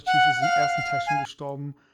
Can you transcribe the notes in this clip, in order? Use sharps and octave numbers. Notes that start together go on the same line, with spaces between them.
F#5
F5
F5
G#5